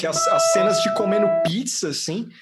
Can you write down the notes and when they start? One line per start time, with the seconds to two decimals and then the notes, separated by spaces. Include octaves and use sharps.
0.16 E5
0.99 E4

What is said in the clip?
Que as, as cenas de comendo pizza, assim.